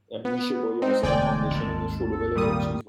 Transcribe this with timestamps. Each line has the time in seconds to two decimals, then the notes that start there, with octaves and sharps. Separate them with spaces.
0.25 B3
0.82 G#3 C4 D#4
1.03 E1 D2 D5 G5 G#5
1.54 G#1 D#2 A5
2.11 A4
2.36 A#2 D#3 G3 D#6